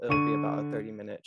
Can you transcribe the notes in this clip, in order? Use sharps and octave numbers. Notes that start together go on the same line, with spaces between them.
D3 C#6 D#7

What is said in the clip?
it'll be about a 30 minute